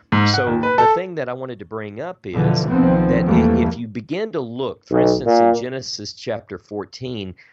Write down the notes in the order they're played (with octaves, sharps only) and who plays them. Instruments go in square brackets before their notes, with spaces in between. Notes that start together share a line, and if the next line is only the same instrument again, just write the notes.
[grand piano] G#2
F#5
D#2
B4
A4
[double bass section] B2 D3 E3 F3
B1 D#3 F3 B3 C4
E2 E3 G3 A3 A#3
[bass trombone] B1
A#2